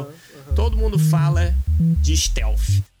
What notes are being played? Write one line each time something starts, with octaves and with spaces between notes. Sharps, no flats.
D2
A1
D#3
D3
E2
C2
D#2
E3
D2
E1
G#1
G2